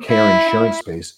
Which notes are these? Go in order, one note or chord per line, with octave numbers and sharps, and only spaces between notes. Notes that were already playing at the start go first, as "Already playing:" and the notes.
E4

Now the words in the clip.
care insurance space